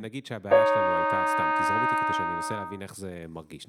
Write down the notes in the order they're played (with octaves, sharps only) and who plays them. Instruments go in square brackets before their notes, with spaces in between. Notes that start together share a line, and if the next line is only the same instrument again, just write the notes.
[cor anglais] D#4 [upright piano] C#5